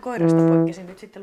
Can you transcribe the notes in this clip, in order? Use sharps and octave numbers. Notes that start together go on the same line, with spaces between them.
E3